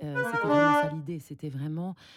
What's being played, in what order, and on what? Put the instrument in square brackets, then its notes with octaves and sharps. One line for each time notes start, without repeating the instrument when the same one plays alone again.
[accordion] B4
A#3
A#4
G#3
D4